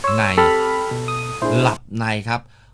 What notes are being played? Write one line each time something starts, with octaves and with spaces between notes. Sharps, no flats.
C#5 C6 E6
C4 G4 A4 B5 F6
B2
D#6
A#2 D4 E4 G#4 C5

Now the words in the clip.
ในหลับในครับ